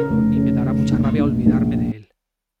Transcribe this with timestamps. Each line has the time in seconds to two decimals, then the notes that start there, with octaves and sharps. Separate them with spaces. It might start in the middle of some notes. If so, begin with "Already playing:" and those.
Already playing: C#3 A#4
0.10 F1
0.36 C#3
0.64 F1
0.92 A#1
1.18 A#1
1.46 A#1